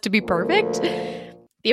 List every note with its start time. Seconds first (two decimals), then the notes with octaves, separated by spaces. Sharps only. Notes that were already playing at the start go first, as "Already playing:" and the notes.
0.21 D2 A#2 F3 A#3